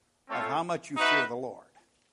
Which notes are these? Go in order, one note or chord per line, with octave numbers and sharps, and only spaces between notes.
A3 C4 F4 A4 C#5
D#4 F#4 B4 E5